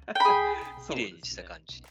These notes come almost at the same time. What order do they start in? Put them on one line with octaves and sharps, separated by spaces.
G5 B5 G#4